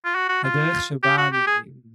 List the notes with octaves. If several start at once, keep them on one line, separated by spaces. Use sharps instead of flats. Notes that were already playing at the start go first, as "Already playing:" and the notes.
F4
F#4
F#4
F4
G4
F#4
G4
G#4